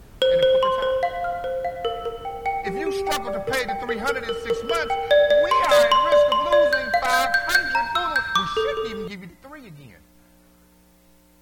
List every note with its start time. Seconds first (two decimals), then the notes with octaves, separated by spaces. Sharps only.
0.22 C5
0.43 C5
0.63 C6
0.82 C5
1.03 F5
1.24 F6
1.44 C5
1.65 F5
1.85 A#4
2.05 A#4
2.25 G5
2.46 G5
2.66 G4
2.86 G4
3.07 G5
3.27 D5
3.47 A#4
3.69 G5
3.89 A#4
4.09 A#4
4.29 A#4
4.50 A#4
4.69 A#4
4.90 G5
5.11 D5
5.30 D5
5.51 C6
5.71 D5
5.92 C6
6.12 D5
6.32 C6
6.53 D5
6.73 G6
6.94 F5
7.13 G6
7.34 G6
7.55 G6
7.75 A#5
7.95 E6
8.16 G6
8.36 D6
8.57 A4
8.77 A4